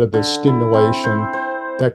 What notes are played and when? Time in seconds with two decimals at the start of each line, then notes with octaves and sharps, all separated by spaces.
0.14 D3
0.47 E4
0.74 C4
1.04 C5
1.33 C5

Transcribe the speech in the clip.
of the stimulation that